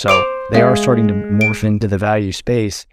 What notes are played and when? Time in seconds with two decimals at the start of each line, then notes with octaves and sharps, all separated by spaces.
0.08 C5 D6 D7 F7
0.54 G#3 E5 F5
1.41 D7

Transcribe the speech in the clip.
So they are starting to morph into the value space.